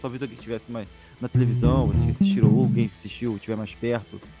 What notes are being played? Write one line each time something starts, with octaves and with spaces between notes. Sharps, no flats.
B2
A#1 D#2 D3
D#2 A#2
G3
B2 D3 G3 A3